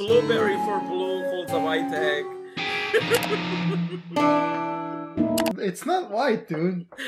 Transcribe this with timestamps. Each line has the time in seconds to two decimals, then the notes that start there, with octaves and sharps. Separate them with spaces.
0.08 D3 A3 D#4 E4
0.38 F#3 C4 C#4 G#5
1.03 C#5
1.48 C#3 F3 G5
1.96 F#4 G4
2.58 G#4 G5
3.02 F3 D#4
4.16 E3 D4
5.17 A#3 D#4 E4